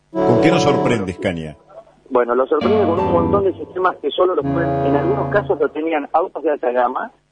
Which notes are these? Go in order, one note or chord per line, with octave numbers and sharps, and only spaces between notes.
D3 F#3 E4
G2 A#3 G#4 A#4 D5 D#5 F5
E2 F#3 C#4 G4 A5 B5
E2 C#3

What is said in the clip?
¿con qué nos sorprende Scania? Bueno, lo sorprende con un montón de sistemas que solo los pueden, en algunos casos lo tenían autos de alta gama,